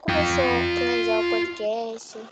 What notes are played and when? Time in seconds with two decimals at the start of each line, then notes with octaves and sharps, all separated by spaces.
0.09 F4 G5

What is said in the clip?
começou a planejar o podcast,